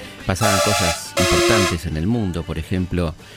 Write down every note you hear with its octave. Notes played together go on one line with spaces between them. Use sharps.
D5 E5 F5 G#5 D6 E6
F4 C#5 E5 C6 D#6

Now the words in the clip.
Pasaban cosas importantes en el mundo, por ejemplo,